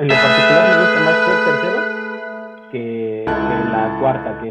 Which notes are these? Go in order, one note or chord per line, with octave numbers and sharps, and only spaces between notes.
A3 G#4 B4 E5 F#6
C#2 E4 A4 D#5 A5 F#6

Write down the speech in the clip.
en lo particular me gusta más Shrek tercero que, que la cuarta, que